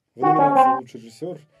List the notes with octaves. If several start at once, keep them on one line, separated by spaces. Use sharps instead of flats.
F#4
C#4
C4